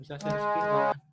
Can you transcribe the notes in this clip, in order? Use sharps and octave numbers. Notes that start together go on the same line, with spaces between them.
G#3
C#3